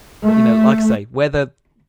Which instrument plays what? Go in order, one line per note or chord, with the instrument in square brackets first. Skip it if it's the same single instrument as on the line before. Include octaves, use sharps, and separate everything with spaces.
[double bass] A3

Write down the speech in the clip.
you know, like I say, whether